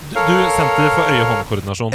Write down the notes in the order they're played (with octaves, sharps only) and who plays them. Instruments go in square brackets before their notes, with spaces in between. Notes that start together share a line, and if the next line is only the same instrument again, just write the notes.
[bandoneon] A4 A#4 C#5 F5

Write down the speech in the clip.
Du, du Senter for øye-hånd-koordinasjon.